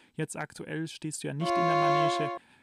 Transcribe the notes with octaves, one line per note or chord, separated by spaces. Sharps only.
F4 C#5